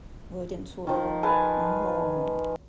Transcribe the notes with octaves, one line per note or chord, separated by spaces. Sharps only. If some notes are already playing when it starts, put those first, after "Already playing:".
D#3 F3
B4 F5 G#5 A5